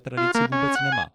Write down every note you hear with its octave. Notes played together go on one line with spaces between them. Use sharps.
F4
A#3
C#4
F#5
G#5